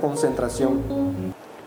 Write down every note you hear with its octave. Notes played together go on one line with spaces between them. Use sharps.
A#4
G1
A1
C#4
A1
C#4
G2
F#3